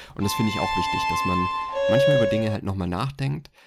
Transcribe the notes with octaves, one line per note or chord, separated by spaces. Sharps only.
A5 C6
C#5